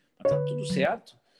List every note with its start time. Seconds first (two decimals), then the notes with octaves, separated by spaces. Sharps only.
0.25 C#5
0.31 D3 B4
0.70 F#3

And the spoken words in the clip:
mas tá tudo certo.